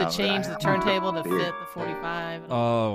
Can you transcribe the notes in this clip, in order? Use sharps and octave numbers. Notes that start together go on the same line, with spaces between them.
G#3
D4 E4 F#4
A#4 C#5 D6
A#3 D4 G4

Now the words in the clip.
Yeah, to change the turntable to big- fit the 45? And all?